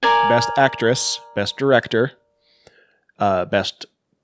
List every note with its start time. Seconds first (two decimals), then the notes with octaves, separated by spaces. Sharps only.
0.03 A#4 D5 G#5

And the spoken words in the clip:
best actress, best director, uh, best